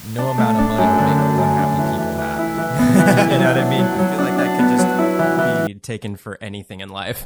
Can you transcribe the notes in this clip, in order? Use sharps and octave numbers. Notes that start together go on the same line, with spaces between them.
D4
A3
D4
F#2
D3
D4
F#2
D4
E3
E3
E3
E4
E3
B3
E3
E4
F#3
D4
F#3
F#3
D4
D4
B3
F#3
E4
E3
E3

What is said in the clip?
No amount of money will make unhappy people happy. you know what I mean? I feel like that could just be taken for anything in life.